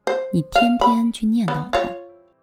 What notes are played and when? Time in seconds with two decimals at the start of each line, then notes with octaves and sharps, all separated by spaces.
0.07 C5
0.55 F5
0.81 B5
1.48 B3
1.73 F4 C#5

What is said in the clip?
你天天去念叨他；